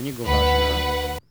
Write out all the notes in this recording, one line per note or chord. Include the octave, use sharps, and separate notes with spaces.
D2 B4 F#5